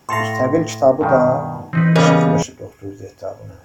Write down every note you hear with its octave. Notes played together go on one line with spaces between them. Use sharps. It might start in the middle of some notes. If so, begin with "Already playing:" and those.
A2 A4 F5 C6 A#6
G2 B2 D#3
E3 C4 D#4 B4
C#3 G3 A#3 B3 A#4 D#5